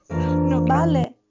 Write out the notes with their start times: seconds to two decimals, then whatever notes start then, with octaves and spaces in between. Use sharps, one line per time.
0.09 F2 E3 A#3 D4 F4